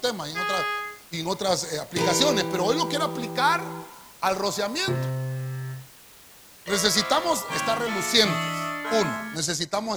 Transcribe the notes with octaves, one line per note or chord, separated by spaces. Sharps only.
G#4
E3 G4 A#4
C3
E4 A#4 D5 C#6 B6
C5 D#5 F#5 D6 F6 B6
D#3 A#3 C#4 E4 C5 C#5 G5
F4 G#4 A4 E5 A6 C#7 F#7
E3 D4 D#5 E5 C#6
A3 E5 G#5 C6 F6 G#6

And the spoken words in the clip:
temas y en otras, eh, aplicaciones, pero hoy lo quiero aplicar al rociamiento. Necesitamos estar relucientes. Uno, necesitamos